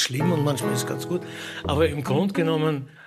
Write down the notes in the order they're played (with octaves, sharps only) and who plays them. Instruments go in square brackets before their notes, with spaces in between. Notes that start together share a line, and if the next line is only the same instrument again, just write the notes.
[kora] G#2 A4 A#4 [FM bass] B2
[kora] E3 G#3 F#4
[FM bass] F2
G3
C#4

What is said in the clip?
schlimm und manchmal ist es ganz gut. Aber im Grunde genommen